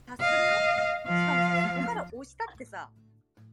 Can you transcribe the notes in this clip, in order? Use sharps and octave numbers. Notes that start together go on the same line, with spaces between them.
D#5 F5
F3 F5